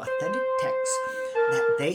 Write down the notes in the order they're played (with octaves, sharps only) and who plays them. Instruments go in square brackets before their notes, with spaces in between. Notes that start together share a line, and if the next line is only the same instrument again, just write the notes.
[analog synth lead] C5
[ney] A#4 [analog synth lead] A5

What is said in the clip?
authentic texts that they